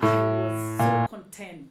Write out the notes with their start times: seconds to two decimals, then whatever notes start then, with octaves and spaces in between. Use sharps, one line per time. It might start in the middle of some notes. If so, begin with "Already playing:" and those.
0.02 A2
0.79 A#2